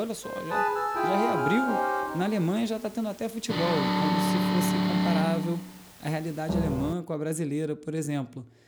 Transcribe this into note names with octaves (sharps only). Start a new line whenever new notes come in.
C5
G#4 B4 A5
G#5 E6
E4 F4 G#4 G5 B5
C#4 F6
C#4 D#4 G4 C5
F#3 D4
D1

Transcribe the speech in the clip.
Olha só, já, já reabriu, na Alemanha já está tendo até futebol, como se fosse comparável a realidade alemã com a brasileira, por exemplo.